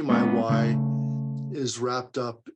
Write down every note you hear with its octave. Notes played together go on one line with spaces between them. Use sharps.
G#3 A#3 B3 C#4
C#3 A3